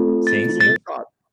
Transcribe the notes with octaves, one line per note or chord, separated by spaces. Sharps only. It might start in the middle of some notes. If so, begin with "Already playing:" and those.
Already playing: A3 C4 F4 A4
A6
A6